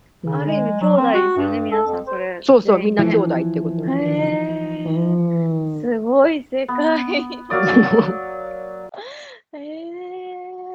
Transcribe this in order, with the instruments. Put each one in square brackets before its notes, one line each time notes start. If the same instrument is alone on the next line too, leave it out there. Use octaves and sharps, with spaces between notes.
[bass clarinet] C#3
G#3
F#3
C4
F#4
G2
A4
F2
C5
[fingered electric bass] E3 F3
[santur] B3
F#3 A#3 D5 D#6